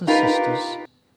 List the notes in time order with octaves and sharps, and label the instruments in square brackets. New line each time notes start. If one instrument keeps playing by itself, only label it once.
[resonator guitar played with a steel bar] D#4 F4 G4 A#4 B4